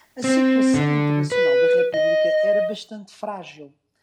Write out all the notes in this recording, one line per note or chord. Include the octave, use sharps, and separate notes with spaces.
C4
D3
B4
D#5